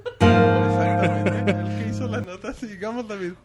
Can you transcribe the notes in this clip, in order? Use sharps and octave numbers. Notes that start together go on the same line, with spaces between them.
G#2 F3 A#3 F4